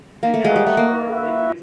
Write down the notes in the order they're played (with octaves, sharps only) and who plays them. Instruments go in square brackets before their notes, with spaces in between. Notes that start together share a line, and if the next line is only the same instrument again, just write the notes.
[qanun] A#3
A3
[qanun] G#3 [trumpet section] F#4 A#4 D#5 F#5
[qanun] G3
A3
A#3
[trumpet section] F#4 B4 E5